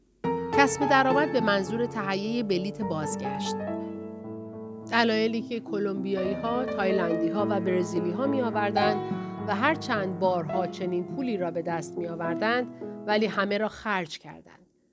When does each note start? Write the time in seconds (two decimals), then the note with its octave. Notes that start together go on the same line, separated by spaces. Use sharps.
0.24 F2 A#4 A#5
0.53 C#3 A4 A5
0.81 C#3 G#4 G#5
1.10 F3 A4 A5
1.39 F2
1.67 C#3
1.96 D3
2.24 D3
2.53 D3
2.81 G2 A#4 A#5
3.02 A4 A5
3.10 G3
3.24 G#4 G#5
3.39 G2
3.45 A4 A5
3.60 D#5
3.67 A3 E4 E5
3.95 A3
4.24 A2
4.53 A3
4.82 A2
5.10 E3
5.39 C3
5.67 E3
5.96 C3
6.17 D5
6.24 E2 D#5
6.47 D#5
6.53 A3
6.68 D5
6.81 A3
6.89 D#5
7.10 E3 D#5
7.39 A2
7.67 G#3
7.96 G#3
8.24 A2
8.53 A2
8.76 G5
8.81 D#3 F#4 F#5
9.11 F#3
9.38 G#2
9.67 D#3
9.95 D#3
10.24 F#3
10.49 E5
10.53 G#3 F4 F5
10.82 F3
11.11 F3
11.39 C3
11.68 F3
11.96 G#3
12.25 B2 E4 E5
12.53 B2
12.81 G#3
13.11 G#3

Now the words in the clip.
کسب درآمد به منظور تهیه بلیت بازگشت. دلایلی که کلمبیایی ها، تایلندی ها و برزیلی ها می آوردند و هر چند بارها چنین پولی را به دست می آوردند ولی همه را خرج کردند.